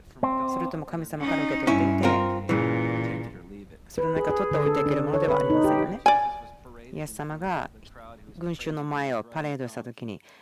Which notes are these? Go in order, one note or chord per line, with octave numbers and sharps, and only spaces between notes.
C4
C#4 D#4
G2 C#4 E4
C4 F4 A#4
A#2 C#3 E3
B4
G#4
G#4
D3
A4
D4
C#5
B4
D#4
G4
D5 G#5